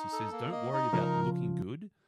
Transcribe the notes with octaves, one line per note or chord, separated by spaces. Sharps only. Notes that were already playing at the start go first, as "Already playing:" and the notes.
Already playing: D#4
A4
A#3
D#5
D#4
C#3 F3 A#4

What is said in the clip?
He says, don't worry about looking good,